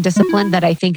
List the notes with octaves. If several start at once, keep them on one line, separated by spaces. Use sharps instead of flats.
G#3
F#4
E4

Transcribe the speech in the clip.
disciplined that I think